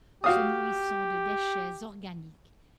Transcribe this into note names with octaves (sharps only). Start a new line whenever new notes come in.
F#4 G4 F5 D#6